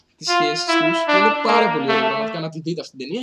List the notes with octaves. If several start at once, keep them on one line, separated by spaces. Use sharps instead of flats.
F4
E4
D4
A#3
A3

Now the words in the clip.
της σχέσης τους και είναι πάρα πολύ ωραίο πραγματικά να τη δείτε αυτή την ταινία